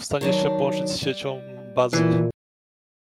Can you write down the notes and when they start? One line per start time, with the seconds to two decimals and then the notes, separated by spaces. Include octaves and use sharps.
0.21 D#3 F#3 D4
1.03 G3
1.93 A#2 E3